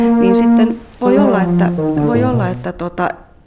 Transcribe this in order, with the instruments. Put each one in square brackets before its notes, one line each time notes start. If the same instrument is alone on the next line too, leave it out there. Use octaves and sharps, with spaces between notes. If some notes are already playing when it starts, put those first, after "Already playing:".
Already playing: [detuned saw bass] A#3
G3
G#3
G3
F#3
F3
D#3
D3
A2
B2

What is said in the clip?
niin sitten voi olla, että, voi olla, että tota,